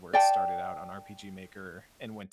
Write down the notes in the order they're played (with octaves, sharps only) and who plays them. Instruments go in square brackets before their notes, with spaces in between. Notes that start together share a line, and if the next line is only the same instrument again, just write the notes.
[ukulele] D5 G5 A5